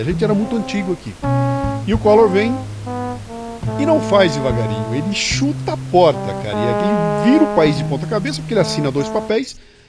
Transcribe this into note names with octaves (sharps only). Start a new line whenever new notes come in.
E3
D#3
D3
C#3 C4
B2 C#4
A2
A2
G#2 C4
B3
A#3
A#2
A2 A3
A#2
C3
G3
G#3
E3
D#3
A3
A3